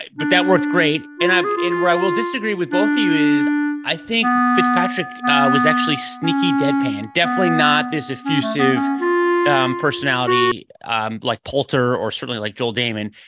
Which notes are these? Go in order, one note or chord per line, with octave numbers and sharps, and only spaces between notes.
D4
F4
F4
G#4
F4
F4
D4
B3
B3
C#4
B3
C#4
A3
B3
C#4
F4
F#4